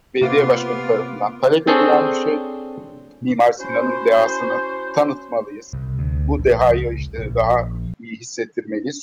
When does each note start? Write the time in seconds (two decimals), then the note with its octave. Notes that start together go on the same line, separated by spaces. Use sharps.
0.21 C3 A#3 B3 F4 D6
1.67 C4 D4 G#4 A4 C5 C#5
3.59 C#4 E4 F#4 C5
5.73 C2
5.99 D2
6.38 A#1
6.70 C#2
7.18 A#1